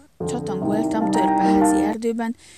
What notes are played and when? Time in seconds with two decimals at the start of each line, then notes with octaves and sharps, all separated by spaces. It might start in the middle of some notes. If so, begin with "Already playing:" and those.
0.20 F2 D3 F3
0.61 C2 C3 D#3 G3
1.01 C2 C3 D#3 G3 F5 A5
1.14 G5 A#5
1.28 G5 A#5
1.41 D#2 D#3 G3 G5 A#5
1.61 F5 A5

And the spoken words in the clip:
csatangoltam törpeházi erdőben,